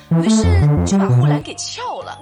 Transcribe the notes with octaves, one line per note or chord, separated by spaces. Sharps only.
E3
A3
F2
D3
F2
G3
B2
D3